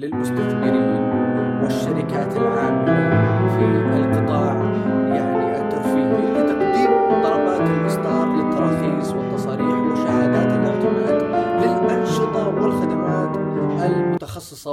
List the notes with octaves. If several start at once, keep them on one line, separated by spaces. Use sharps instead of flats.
B2
G#3
C4
D#4
B2
G#3
C3
E3
G3
A#3
C3
E3
A2
F#3
A3
C4
A2
F#3
G#3
C4
F4
A4
G#3
C4
A3
D4
G4
A#4
A3
D4
E3
G3
B3
D#4
E3
G3
B2
G#3
B3
D#4
B2
G#3
F#3
A3
D4
F4
F#3
A3
D#3
G3
B3
D#4
D#3
G3
D3
F3